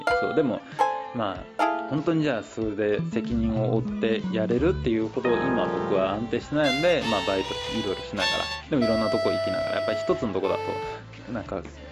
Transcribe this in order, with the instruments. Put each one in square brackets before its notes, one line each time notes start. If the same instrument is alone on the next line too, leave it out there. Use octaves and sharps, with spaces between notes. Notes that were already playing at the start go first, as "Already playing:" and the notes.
[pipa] B4 F5
A4 C5 G#5
E4 G#4 A4 F5
[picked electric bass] E3
A3
C2
B2
G#3
F#3
D2
[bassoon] A#2 [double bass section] C#3 G3 A3 [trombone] F3 [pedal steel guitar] D#5 G#5
[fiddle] F5
A4 A#5
B4
C#5 A5
[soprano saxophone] E5
A4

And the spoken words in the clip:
そうでもまあ本当にじゃあそれで責任を負ってやれるっていうほど今僕は安定してないので、まあ、バイトいろいろしながらでもいろんなとこ行きながらやっぱり一つのとこだとなんか